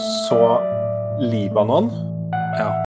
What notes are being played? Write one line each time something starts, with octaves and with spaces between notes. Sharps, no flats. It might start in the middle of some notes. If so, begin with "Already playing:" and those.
Already playing: A3 E5
F#3 D5
A2
A2
A3
E3
A2 F#5
E5